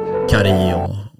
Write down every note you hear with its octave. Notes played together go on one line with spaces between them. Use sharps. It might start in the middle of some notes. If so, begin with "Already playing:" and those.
Already playing: F#1 A4
B4
B3 C5
D5
E5
F#2 F#5
G5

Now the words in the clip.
karri och